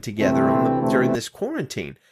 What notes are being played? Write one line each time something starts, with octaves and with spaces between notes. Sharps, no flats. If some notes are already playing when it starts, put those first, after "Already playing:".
D2 C3 E3 A3 C4
A3 C4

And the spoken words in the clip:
together on the during this quarantine.